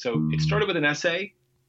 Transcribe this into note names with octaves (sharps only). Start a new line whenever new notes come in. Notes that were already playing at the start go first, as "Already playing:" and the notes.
D#2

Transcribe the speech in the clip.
So it started with an essay,